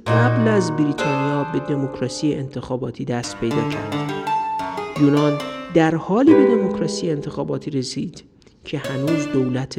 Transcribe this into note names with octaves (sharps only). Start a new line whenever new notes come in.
A#2 D#4 F#4
D4 G#4 A4 C5
G2
D3
G#2
D3
G3
A5
F#2
G#4
C#5
D5
C4
G#3 G4 B4
C#5
D4